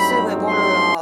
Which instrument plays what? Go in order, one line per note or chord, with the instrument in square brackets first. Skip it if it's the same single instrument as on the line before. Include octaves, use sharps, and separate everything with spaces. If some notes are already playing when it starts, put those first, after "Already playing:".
Already playing: [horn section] G2 F#3 A3 C4 D#4 B5
C6